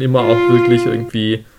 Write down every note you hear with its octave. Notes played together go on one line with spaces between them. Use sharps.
F4